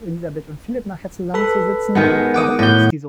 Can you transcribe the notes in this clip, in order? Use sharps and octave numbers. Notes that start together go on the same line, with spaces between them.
A4 B4 B5
D#3 G#3 B3
F#5 D6 D#6
A2 F#5 G6